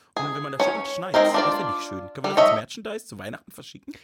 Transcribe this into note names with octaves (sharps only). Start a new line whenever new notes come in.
G#4
C#4 C#5
G#3 A#3 C4 D#4 A#4
D4 F4 D5
G3
C#5 D#5 E5